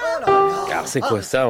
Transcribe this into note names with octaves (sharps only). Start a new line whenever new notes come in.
G4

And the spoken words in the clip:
Oh là là. Alors c'est quoi ça?